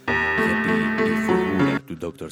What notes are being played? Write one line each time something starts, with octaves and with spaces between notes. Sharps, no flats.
D#2
A3
A3
A3
F#3
C#3